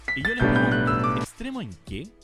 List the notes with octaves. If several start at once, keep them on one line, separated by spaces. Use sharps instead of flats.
B6
A6
B1 A2 G3 B3 D4 G6
G6
F#6
E6
D6